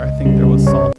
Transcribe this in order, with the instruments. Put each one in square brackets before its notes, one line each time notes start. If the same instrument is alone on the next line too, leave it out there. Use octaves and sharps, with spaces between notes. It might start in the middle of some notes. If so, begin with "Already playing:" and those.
Already playing: [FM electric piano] C#2 D#5
C#3 G3
G#1 C#5